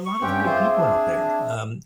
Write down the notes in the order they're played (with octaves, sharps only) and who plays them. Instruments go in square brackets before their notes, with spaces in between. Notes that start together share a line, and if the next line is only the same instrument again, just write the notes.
[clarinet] C#6
[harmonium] G2 C#4 G4 [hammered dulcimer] C4 F#5
[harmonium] F4 C5 [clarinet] G#4 [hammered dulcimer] D5 E5 C6
[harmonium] D4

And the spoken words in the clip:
lot of good people out there. Um,